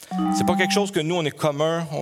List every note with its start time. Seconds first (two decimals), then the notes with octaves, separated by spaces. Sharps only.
0.11 F#3
0.18 D#4
0.26 G3